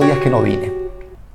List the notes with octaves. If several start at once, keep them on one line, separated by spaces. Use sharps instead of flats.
F#4 G4 C#5 G5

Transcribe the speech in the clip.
días que no vine?